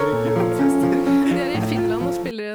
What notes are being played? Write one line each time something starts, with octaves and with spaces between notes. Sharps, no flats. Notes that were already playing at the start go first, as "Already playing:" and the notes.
Already playing: A4 A#4 C#5
A#2
F3
C#4
F3
C#4
F3
A2
F4
F3